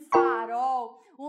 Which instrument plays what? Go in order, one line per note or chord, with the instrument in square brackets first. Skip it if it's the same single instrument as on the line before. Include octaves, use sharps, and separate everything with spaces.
[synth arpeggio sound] F4 A#4 G5 B5 C#6